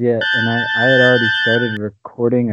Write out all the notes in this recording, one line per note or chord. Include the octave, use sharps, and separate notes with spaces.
A5 F#6 G6 A6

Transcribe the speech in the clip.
yet, and I I had already started recording